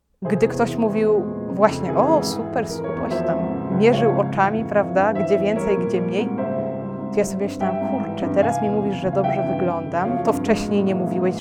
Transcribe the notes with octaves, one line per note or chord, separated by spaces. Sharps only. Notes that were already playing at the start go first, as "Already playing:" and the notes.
C3 G#4 C5
E2
E3
E2
G#3
A#2
C#3
F2
E3 G#4
G#2
E3
F2
E3 A#4
A#4 C#5
E2
A#4
F3 C5 E5
G#2
C#3
C#2
F3 C#5 F5
G#2
E3
F2
E3
G2
E3 C5 E5
E2
G3 A#4 C#5
A#2
G3
G#2
C#3 C5 E5
C#2
G3
G#2
G3
G2
G3 E5 G5
G#2
E3
G2
C3 F5 G#5
E2
C#3
C#2
F5
E3 E5 G5
G2
C#3
F2
F3 C#5 F5
G2
G#3
A#2
E3
G#2